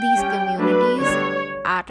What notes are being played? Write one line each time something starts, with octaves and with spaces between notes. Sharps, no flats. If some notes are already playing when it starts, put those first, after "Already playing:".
Already playing: G5
G3 C#4
F#3 A3 D4 B4
D3 G3 B3 D4 C#5